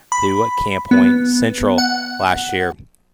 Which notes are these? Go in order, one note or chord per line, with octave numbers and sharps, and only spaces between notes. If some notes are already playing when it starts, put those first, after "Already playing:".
B5
B3
F#5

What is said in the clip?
to Camp Point Central last year.